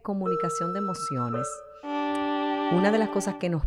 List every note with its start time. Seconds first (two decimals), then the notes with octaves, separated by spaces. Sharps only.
0.26 A#4 E6
1.33 A4 C#5 D5
1.85 D4 G4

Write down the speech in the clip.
comunicación de emociones, una de las cosas que nos